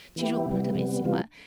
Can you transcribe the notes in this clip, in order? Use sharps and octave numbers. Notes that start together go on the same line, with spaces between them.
E3 B3 E4 G4
C3 G3 B3
C3 G3 B3
C3 E3 G3 B3 F4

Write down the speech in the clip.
其实我不是特别喜欢，